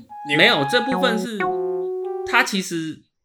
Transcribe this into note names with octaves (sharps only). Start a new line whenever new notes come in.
G#5
F#3
F3 F#4
G4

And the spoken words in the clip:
你没有这部分是，他其实